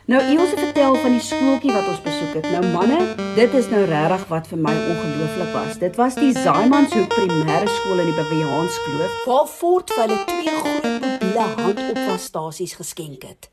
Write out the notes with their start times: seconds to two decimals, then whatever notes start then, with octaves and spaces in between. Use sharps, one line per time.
0.19 C4
0.39 D4
0.57 D4
0.76 D#4
0.94 D#4
1.31 D#4
1.69 G4
2.06 D4
2.44 D4
2.62 A#3
2.81 A#3
3.00 A3
3.18 G3
4.67 A3
6.17 A#3
6.36 C4
6.54 D4
6.73 D#4
6.92 F4
7.11 A#4
7.29 A#4
7.48 G4
7.67 A#4
9.90 A4
10.09 G4
10.28 F4
10.47 D#4
10.65 D4
10.84 A#3
11.03 C4
11.21 A3
11.40 A3
11.58 A#3
11.77 C4
11.96 C4
12.09 A4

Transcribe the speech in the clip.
Nou Ilse vertel van die skooltjie wat ons besoek het. Nou manne, dit is nou regtig wat vir my ongelooflik was. Dit was die Zaimanshoek Primêre Skool in die Bewiaanskloof waar Fort vir hulle twee groot mobiele handopwasstasies geskenk het.